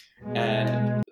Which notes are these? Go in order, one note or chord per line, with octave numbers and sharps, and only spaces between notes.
B2 G#3